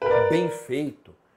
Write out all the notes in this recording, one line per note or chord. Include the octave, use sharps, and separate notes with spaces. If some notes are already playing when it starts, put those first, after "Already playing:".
A#4 B4 D5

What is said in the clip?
bem feito,